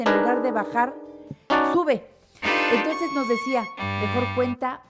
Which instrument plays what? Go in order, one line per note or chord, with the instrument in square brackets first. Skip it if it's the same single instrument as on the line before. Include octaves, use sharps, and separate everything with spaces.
[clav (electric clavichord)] D4 D#4 G#4 A#4 B4 D#5
C#4 D#4 F#4 D5 F#5 A5
[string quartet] D4 D#4 F4 G4 A4 B4
C#6
G2 G3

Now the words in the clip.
en lugar de bajar, sube. Entonces nos decía, mejor cuenta